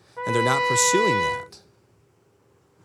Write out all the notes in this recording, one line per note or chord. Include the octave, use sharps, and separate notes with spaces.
B4